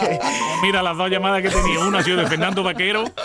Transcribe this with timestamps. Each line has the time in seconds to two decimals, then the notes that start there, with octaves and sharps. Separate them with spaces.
0.06 F#4 B4 D5 F5
0.24 A5 B5
0.41 A#5 C6
0.54 B5
0.59 A#5 C6
1.11 G4 B4 D5
1.55 C6
1.64 B5 C#6
1.81 D6 E6
1.98 G6 A6